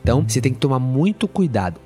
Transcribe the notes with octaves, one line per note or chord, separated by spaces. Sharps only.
E2
C#3
A2